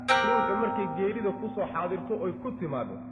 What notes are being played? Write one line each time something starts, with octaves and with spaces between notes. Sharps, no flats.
C4 G4 A#4 F#6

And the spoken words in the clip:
ruuxu markay geerida ku soo xaadirto oy ku timaado